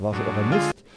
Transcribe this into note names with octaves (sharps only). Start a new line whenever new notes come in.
G#2 F#3 D4
D3 G#3 F4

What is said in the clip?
Er war schon Organist